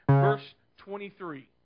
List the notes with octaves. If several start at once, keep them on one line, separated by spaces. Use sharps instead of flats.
C#3